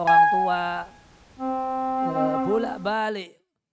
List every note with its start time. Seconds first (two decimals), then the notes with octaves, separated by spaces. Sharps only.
0.07 G#5
1.40 C4